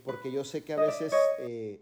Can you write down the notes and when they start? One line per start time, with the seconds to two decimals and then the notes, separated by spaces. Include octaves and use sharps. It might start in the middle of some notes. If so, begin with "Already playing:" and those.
0.09 B4
0.77 D#5
0.88 D5 E5
1.12 C#5 D#5